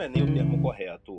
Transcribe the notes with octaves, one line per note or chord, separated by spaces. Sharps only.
C#2 C#3 E3
D#3
E3